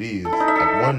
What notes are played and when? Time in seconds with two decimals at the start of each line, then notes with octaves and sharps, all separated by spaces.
0.25 A4
0.33 E4
0.40 D#4
0.48 E5
0.56 A4